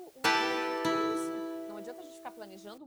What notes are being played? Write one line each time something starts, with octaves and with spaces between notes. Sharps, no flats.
E4 G4 A4 B4 G5 A5
E4